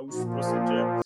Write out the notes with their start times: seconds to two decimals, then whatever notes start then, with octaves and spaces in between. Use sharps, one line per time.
0.10 A#2 F3 D#4 F#4
0.46 F4 G#4